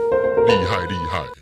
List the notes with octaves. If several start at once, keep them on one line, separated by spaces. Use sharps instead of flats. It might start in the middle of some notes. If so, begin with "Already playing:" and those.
Already playing: A#4
C5
C5
A#4
B4